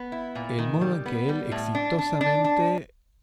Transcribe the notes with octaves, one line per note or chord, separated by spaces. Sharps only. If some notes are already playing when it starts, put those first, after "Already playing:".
Already playing: B3
E4
A#2
D#3
G3
B3
G3
A2
D4
D4
D4
D4